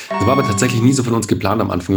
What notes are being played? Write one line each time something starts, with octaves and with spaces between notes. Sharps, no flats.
G3 F#4 E5 A#5 C#6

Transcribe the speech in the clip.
Das war aber tatsächlich nie so von uns geplant am Anfang.